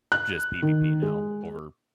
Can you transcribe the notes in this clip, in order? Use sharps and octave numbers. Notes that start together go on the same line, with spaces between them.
F#6
D#3
G#3